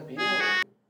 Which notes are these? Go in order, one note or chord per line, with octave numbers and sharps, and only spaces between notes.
G#4
F#4